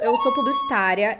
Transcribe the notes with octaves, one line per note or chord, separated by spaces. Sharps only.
D#5
A5
A#5
C#6